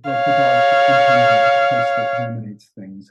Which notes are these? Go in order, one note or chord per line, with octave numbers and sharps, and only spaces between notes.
C#5 F5